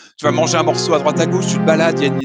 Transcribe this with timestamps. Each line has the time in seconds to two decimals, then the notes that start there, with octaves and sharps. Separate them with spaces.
0.24 B2 F#3 F4
0.67 G#4
1.11 C3 F3 G#3
1.53 G4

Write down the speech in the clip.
tu vas manger un morceau à droite à gauche, tu te balades, il y a